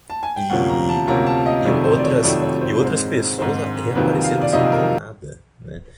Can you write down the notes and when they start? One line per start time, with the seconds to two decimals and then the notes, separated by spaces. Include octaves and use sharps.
0.10 A5
0.23 G#5
0.36 G5
0.50 D2 C3 F3 A#3 C#4 F#5
0.69 A#5
0.89 A5
1.07 D2 C3 F3 A#3 C#4 A#5
1.26 A5
1.46 D#5
1.65 F2 C3 D#3 F#3 A3 D5
1.84 C5
1.97 D5
2.04 C#5
2.23 F2 C3 D#3 F#3 A3 D5
2.42 C#5
2.61 C5
2.80 G#2 D#3 G#3 C4
3.38 G#2 D#3 G#3 C4
3.95 F2 C3 D#3 F#3 A#3 B4
4.24 F5
4.41 D5
4.53 F2 C3 D#3 F#3 A#3 D#5
4.72 A#4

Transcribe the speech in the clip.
e, e outras e outras pessoas reapareceram assim do nada, né?